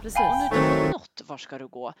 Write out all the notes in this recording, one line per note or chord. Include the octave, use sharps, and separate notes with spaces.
F5 G5 G#5 B5
D#3 F#3 A3 C4 C#5